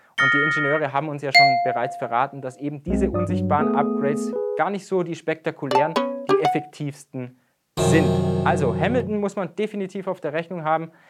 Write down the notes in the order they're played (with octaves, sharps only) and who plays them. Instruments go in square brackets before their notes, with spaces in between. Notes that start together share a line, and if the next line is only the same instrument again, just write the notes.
[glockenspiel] D#6 F6 A6 A#6 C#7 G7
[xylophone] F5
[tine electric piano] B1 G#3 C4
G2 D5 D#6
G2 F#3
A3 B3 G#4 D#6
G#4 B4
[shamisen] D5 A5
B3 C#4 C#5
G4 G#4
F#5
[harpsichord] F#2 C3 D#3 F3